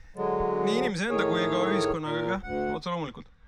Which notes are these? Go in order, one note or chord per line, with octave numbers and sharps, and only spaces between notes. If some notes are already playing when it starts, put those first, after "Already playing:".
D3 F#3 G#3
A2 D#3 G#4 C#5
A#2 A#4
D2 F#5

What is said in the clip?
nii inimese enda kui ka ühiskonnaga jah, otse loomulikult